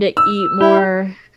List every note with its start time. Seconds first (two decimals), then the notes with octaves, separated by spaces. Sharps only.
0.17 E6
0.61 E4 G4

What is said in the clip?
to eat more